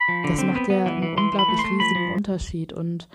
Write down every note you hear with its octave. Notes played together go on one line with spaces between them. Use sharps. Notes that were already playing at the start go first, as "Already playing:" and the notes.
Already playing: B5
F3
D3
C4
B3
B3
E3
E3
E3 C6
E3
B5
A3
C6
A3
F3 B5
F3